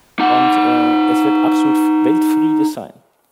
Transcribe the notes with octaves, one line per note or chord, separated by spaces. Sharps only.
D#4 F#5